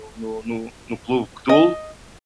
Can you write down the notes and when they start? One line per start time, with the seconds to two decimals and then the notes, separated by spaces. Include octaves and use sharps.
1.49 D#5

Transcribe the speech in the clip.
no, no, no clube Cthul,